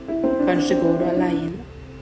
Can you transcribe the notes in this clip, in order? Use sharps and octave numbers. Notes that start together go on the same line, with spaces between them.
E4
C4
D4
D4
C4
D4
E4
D4
D4